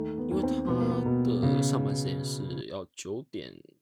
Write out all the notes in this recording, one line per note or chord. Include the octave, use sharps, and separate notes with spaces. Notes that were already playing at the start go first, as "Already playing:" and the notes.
Already playing: D#2 D#3 A3
B3
D#2
C4
B2 B3
A#3
B3
B2
C#3